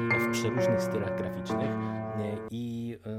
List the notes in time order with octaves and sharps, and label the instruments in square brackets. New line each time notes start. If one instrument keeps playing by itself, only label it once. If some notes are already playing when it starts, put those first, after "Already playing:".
Already playing: [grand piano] A#2
A#2 C7
F#3
F#3
A2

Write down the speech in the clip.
w przeróżnych stylach graficznych i